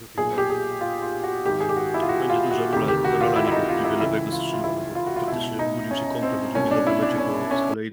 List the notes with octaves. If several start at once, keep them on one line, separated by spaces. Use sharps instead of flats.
B1 A#2 G#4
G4
G#4
F4
F4
F#4
G#1 G#2 D#3 G4
G#4
G4
F#4
E4
F4
F#4
F4
F#4
D2 C3 D#3 G4
G4
F#4
F4
E4
E4
D#4
F4
E4
C#2 C#3 E3 E4
F4
F4
E4
F4
F#4
F4
C#2 B2 E4
D#4
C#4
C4
C2 B2 C#4
D4
E4
D4
C#4
C#4